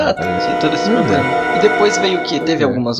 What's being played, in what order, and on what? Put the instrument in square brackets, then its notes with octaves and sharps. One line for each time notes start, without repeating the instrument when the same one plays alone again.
[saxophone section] F2 B2 D#3 B3 F5 F#5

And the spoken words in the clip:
Exato. tá ligado? Tinha todo esse Pois problema. E depois veio o quê? Pois Teve é. algumas